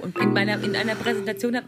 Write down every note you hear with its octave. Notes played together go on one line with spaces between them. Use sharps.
F4
B2 G#3 B3 D#4 G4
G4
G4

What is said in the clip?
und in meiner in einer Präsentation hat